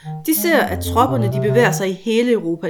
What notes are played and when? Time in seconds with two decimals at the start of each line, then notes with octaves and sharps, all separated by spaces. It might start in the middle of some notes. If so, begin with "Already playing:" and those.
0.04 D#3
0.36 G#3
0.52 G#3
0.68 F2
0.84 F2
1.00 G#2
1.08 C3
1.15 A#2
1.31 C3
1.47 C3
1.63 D#3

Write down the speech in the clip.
De ser, at tropperne de bevæger sig i hele Europa.